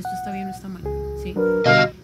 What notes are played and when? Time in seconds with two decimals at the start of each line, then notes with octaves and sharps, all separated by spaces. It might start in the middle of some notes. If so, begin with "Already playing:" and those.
0.05 F#5
0.83 C#2 G#4
1.36 F#3 D4 A#4 B4
1.66 B2 D3 G3 F#4 D#5 F5